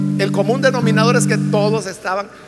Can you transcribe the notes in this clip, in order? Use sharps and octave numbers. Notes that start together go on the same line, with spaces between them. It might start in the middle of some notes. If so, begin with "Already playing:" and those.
Already playing: D3 G3 D4
D3 G3 D4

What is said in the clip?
el común denominador es que todos estaban